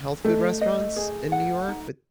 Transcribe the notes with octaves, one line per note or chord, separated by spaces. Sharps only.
A3 D#5
D#5
G#4
F#5
D#4